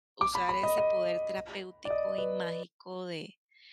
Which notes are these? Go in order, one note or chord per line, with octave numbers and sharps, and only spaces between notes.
D6
B5
B5
D#5
D#5
D5
D#5
B4